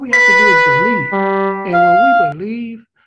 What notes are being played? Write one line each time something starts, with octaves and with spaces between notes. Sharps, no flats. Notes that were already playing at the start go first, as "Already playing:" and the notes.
B4 B6
G3
F5